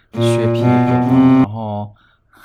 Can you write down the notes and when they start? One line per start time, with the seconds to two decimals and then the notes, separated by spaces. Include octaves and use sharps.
0.15 A#2
0.60 B2
1.05 C3